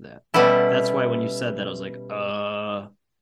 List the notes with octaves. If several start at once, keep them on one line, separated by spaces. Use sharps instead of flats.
B2 G3 B3 C#4 E4 A4